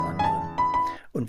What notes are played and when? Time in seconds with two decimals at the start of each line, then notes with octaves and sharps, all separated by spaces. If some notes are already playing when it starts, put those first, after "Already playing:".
Already playing: E2 C#3 E3 B5
0.19 G#5
0.24 A5
0.58 B5
0.74 B5